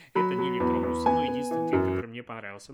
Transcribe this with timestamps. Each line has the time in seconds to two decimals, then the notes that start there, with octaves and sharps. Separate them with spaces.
0.15 F#3 B5
0.38 F#3
0.60 E2
0.83 E2
1.06 B3 G#5
1.28 B3
1.51 E3
1.73 F#2